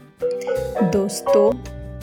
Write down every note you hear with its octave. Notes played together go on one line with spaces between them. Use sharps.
B4
A#4 C5 G#5
F4 A#4 D5 D#5 F#5
C#5 G5 B5 C#6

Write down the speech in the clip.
दोस्तों,